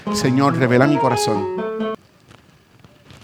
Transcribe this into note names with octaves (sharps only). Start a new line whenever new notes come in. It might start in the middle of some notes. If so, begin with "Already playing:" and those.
G#3
A#2
E3
A2
E4
A#4
G#4
F#3
A3
A3